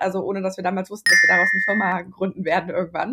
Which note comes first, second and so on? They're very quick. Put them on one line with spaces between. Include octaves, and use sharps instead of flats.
A#6 A6 C7